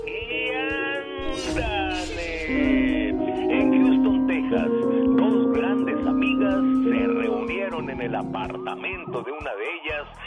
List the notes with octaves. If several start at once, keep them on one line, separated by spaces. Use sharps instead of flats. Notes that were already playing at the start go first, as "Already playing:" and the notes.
Already playing: A4 A#4
D#4
F#4
D#4
F#4
D#4
C4
D4
D#4
F#4
D#4
F#4
C4
D4
A#3
C4
A#3
C4
C4
D4
C4
A#3
F#3
F#3
F#3
F#3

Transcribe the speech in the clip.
Y ándale. En Houston, Texas, dos grandes amigas se reunieron en el apartamento de una de ellas